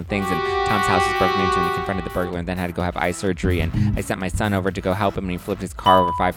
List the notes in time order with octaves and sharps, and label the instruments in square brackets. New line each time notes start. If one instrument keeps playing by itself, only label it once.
[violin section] F#4 G4
[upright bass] F2
F2
G#2 C3
C#4
G2
[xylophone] B5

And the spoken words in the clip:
the things. And Tom's house is broken into and he confronted the burglar and then had to go have eye surgery. And I sent my son over to go help him and he flipped his car over five